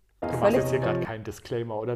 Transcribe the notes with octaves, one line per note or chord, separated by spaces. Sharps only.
E2 D#5 F5
C3 C#5 D#5
F3 C#5 D#5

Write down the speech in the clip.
Du machst jetzt hier gerade keinen Disclaimer, oder?